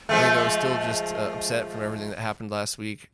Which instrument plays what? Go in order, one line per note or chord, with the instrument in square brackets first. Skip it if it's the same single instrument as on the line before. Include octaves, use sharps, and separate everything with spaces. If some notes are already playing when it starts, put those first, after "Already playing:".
[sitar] F3 G#3 A3